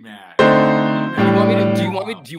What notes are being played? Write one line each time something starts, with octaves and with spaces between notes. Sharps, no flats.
D3 A3 C4 D#4 C5
A2 G3 D4